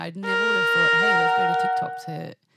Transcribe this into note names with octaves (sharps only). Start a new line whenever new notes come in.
A#4
F#5